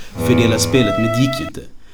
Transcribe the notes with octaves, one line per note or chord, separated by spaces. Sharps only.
E2 G#2
E5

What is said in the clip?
fördela spelet, men det gick ju inte.